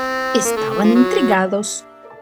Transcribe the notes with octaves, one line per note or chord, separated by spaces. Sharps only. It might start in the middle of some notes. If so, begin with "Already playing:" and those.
Already playing: C4
A#3
A3
A3
F3
F#3